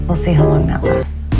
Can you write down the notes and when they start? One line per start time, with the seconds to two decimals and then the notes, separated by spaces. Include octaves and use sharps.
0.15 G#4
0.37 E4 F4 G4 G#4 C#5 D#5
0.54 C3
0.83 A1 A#3 G4 C5 B6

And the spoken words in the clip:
We'll see how long that lasts.